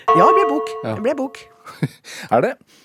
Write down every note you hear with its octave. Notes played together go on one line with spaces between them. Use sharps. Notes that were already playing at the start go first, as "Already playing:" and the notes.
A4 F5 B5 C#6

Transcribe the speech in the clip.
Ja, det ble bok. Ja. Det ble bok. Er det